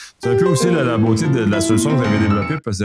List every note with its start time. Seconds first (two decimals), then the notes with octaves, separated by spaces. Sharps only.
0.23 G4
0.46 C5
0.60 A#3
0.73 E3
1.06 A2
1.24 F3
1.53 E4
1.71 A#2
1.90 C4
2.04 F#1
2.30 E6
2.42 C#7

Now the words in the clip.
c'est un peu aussi la, beauté de, la solution que vous avez développée parce que